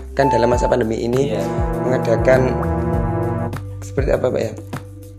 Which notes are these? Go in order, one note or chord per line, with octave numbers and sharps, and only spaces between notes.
A5
A#2 E3